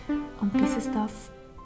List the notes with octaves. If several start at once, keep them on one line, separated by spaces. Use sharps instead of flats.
D4
C4
D4
C4
C4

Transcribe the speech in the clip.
und bis es das